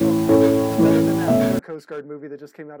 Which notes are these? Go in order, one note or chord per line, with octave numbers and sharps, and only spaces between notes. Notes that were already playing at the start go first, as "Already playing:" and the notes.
Already playing: A2 E3 C#4
A2 A3 C#4
A2 E3 C#4
B2 A3 C#4 E5